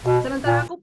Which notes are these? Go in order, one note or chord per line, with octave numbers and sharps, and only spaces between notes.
B2
A#2